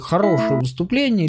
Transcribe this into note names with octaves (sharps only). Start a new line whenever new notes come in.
E4 E5
A3